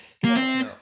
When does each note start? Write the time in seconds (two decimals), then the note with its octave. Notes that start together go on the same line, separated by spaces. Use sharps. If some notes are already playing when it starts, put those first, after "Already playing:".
0.24 A#3
0.36 C4